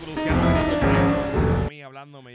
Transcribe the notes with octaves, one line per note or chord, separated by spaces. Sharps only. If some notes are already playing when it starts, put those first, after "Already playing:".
D#4
F1 E2 C3 F3
E4
D#4
D4
G#1 G#2 F3 C#4
C#4
D4
F1 D#2 D3 F#3